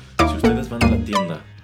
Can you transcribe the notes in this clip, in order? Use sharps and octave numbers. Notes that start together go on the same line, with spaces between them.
D#2 D#4 E4 C#5 F5 D6
A1 A#3 A4 F#5
D2 G2 A#3 D4 C7 D#7
D5 B5